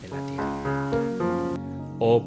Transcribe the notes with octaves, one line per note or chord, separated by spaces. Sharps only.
C#3
C#2
C#3
A#3
F3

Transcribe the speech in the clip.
de la tierra. Oh